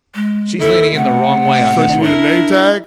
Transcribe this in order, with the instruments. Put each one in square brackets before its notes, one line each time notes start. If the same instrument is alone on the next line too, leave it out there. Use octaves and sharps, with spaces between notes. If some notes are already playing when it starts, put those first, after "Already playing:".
[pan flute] G#3
[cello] D#2 E4 [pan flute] A4
[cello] C3 A3 [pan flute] F#5
[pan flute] D4 [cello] E4 A#4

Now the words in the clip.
She's leaning in the wrong way on So this you need a one. name tag?